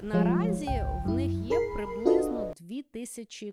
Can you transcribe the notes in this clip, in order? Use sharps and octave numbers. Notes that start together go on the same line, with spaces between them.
F3 G3 G#3 F4 C#5
G#1 C#2 G5
F#2 E4
G#4 A#4 B5 C7
D4 F4 F#4 A4 B4 D#5